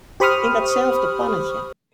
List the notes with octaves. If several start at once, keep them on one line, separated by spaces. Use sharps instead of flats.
G4 C5 B5 C#6 D#6 F6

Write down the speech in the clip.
In datzelfde pannetje.